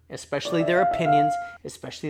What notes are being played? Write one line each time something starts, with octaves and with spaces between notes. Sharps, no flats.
D5
E5
F5
E5
F5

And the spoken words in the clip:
especially their opinions, especially